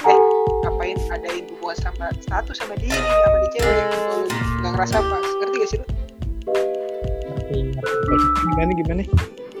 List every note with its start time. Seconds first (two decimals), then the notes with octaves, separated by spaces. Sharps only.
0.04 G4 A4 F#5 G#5 A#5
2.90 D#5 E5 A5
3.59 G#3 A4
4.30 A#2
4.92 G4
6.47 G4 B4 D#5 F5
7.82 A4 C5 E6 F#6
8.07 D4 D6 E6 B6
8.42 D#4 G#5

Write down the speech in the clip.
Eh ngapain adain hubungan sama status sama dia nih sama nih cewek kalau lo nggak ngerasa pas? Ngerti gak sih lo? Ngerti, ngerti. gimana gimana?